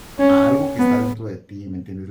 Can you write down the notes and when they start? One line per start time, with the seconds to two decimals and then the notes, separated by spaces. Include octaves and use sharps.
0.19 C#4
0.79 B3